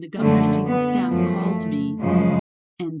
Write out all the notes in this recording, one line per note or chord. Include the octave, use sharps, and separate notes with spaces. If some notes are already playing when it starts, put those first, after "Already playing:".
F#2 D3 F3 A3
B3
F#2 F3 A3
F#2 C#3 F3 G#3